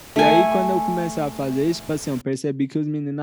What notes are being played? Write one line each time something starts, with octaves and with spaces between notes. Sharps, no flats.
A3 G#5